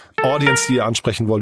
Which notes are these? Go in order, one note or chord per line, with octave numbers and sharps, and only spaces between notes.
A4
A#4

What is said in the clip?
Audience, die ihr ansprechen wollt.